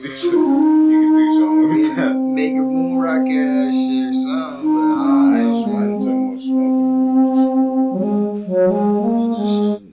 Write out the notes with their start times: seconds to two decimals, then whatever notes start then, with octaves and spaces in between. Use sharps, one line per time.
0.23 F4
0.34 D#4
0.45 C#4
0.57 D#4
1.93 C4
4.62 D#4
4.96 C#4
5.30 A#3
5.64 G#3
5.98 C4
6.43 C4
7.93 F#3
8.00 G#3
8.46 F#3
8.68 G#3
9.02 A#3
9.36 G#3